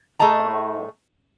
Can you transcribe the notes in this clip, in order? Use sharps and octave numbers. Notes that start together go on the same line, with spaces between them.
A2 A3 G#4 D#5 A5 A#5